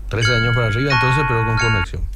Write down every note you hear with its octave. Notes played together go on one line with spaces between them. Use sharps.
F6 G#6 C#7 F#7
A5 C#6 F#6 A#6 D#7
F6 G#6 C#7 F7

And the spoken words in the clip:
13 años para arriba entonces, pero con conexión.